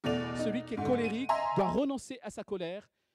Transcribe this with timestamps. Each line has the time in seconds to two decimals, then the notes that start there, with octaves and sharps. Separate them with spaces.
0.04 E2 B2 A3 D5 F7
0.39 D#4
0.77 G#2 D3
1.04 D#7
1.29 D#5 E5 G#5 A#5 C6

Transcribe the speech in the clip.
Celui qui est colérique doit renoncer à sa colère